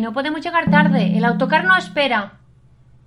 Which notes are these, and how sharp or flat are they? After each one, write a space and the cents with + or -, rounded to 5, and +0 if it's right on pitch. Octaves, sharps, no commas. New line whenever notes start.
F3 +0 G#3 +0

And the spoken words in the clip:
no podemos llegar tarde. El autocar no espera.